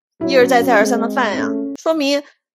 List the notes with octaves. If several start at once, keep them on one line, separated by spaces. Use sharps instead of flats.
F#3 E4
C#4
C#4
G#3 C4
C4
A3 C#4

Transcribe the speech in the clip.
一而再再而三的犯呀，说明